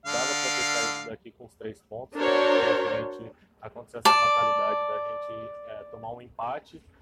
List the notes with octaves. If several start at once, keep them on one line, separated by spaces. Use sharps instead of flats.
D3 F5
D4 F#4 A#4 C5 C#5
D5 A5